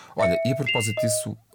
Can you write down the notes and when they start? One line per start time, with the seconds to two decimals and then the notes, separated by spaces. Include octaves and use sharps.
0.19 E5 C#7
0.66 C7 E7 F7
0.97 D#5